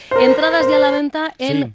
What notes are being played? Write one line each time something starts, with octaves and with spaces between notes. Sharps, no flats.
C5
A#4
C5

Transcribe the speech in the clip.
Entradas ya a la venta en Sí.